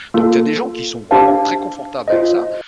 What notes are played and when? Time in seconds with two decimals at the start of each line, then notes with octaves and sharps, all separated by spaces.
0.14 A#3 F4 A4
1.11 D4 G4 C5 F5 A5
2.08 F4 C5 D#5